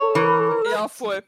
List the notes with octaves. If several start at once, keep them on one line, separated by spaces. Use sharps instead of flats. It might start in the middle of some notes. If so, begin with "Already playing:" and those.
Already playing: C#5
E3